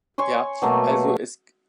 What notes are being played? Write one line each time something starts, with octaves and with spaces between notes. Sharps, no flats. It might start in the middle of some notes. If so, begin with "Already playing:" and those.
C#5 G#5 C6 C#6
B2 F#3 A3 A#3